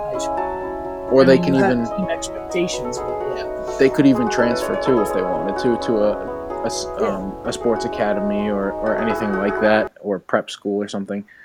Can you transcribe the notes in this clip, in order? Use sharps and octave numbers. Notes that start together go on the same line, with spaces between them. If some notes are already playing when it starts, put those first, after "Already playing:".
Already playing: G#3 G#5
C#4 E4
F#3 A5
C#4 E4
F#3
C#4 E4
G#3 A5
G#5
C#4 E4 G#5
G#5
G#3 E5
D#5
C#4 E4 C#5
D#5
F#3 E5
F#5
B3 D#4 D#5
C#5
F#3 B4
A4
B3 D#4 G#4
G#4
A3 F#4
D#4
A3 F#4
D#4
G#3 G#4
F#4
C#4 E4 A4
B4
G#3 C#5
C#5
C#4 E4 A4
G#4
G#3
C#4 E4
G#3 F#4
C#4 E4
F#3
B3 E4
F#3 G#4
B3 E4
A3
C#4 E4
A3 F#4
G#4
C#4 E4
F#4
G#3
D#4
G#3
D#4
A3 F#4
G#4
E4 G#4
F#4
A3 F#4
G#4
E4
G#4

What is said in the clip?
high school. or I they mean, can even team expectations, but yeah, they could even transfer too if they wanted to to a Yeah. um, a sports academy or or anything like that or prep school or something.